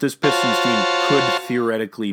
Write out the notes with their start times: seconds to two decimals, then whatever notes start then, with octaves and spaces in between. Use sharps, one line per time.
0.23 F4 F#4 C5 C#5 F5 A5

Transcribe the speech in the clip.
this Pistons team could theoretically